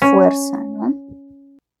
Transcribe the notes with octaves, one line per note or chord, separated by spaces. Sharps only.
C#4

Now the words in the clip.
fuerza, ¿no?